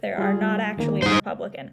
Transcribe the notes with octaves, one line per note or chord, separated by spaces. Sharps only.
G3 F4 G#4
D2 D#3 A#3
G2 D#4 C5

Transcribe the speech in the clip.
there are not actually Republican.